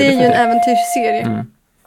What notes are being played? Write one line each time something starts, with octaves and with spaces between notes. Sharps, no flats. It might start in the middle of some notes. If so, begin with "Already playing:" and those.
F5